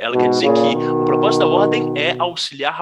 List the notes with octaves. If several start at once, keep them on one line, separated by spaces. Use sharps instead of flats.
G#2 B2
A#2 C#3
B2 D#3